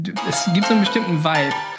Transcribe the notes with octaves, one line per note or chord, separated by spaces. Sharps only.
A#3 C#4 E4 G#4
F5
C4 A4 F5
B4
A#4 A5
G3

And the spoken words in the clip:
es gibt so einen bestimmten Vibe